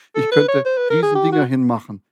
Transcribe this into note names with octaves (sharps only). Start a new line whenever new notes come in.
A4
B4
C#5
C5
B4
A#4
G#4
G4
F#4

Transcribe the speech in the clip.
Ich könnte Riesendinger hinmachen.